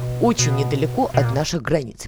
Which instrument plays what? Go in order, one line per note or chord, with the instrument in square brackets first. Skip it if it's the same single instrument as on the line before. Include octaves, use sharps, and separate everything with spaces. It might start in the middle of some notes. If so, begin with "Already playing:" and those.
Already playing: [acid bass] B2
B2
B2
A#2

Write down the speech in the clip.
очень недалеко от наших границ.